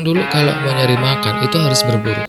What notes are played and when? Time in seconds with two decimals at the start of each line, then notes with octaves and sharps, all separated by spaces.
0.16 C#3
0.29 D3
0.42 D#3
0.70 D3
0.97 G#3
2.06 G#3